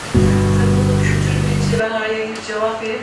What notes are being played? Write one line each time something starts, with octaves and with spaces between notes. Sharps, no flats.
G1 G2 B2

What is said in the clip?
Tabii bunu kültür bilinci ben araya girip cevap vereyim.